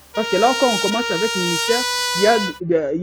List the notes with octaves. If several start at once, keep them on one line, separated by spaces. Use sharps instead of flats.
A#4
A#4
B4